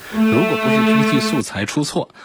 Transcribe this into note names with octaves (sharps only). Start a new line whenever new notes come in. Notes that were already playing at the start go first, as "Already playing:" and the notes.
A3